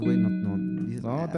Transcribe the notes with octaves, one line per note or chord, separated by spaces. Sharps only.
F#3 D#4